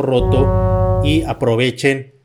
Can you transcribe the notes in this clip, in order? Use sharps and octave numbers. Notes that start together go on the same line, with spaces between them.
G#1 F#2 F#3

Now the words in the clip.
roto y aprovechen